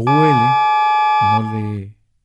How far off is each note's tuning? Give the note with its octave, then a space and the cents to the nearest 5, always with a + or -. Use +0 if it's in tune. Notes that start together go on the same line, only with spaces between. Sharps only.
G#5 +40 D6 +0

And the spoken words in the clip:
huele, no, le,